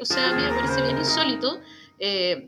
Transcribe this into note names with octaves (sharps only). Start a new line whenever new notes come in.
F3 F4
F#4
G#4
D#2
A#4
C#3
C5
F1 A#4
D#4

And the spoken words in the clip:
O sea, a mí me parece bien insólito.